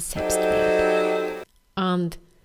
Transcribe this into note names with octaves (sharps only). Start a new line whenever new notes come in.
F#3 G3 C4 D#4 A4